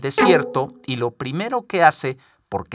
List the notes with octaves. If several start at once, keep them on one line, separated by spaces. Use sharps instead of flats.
B3 C4 G#4 A4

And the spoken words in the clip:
desierto y lo primero que hace, porque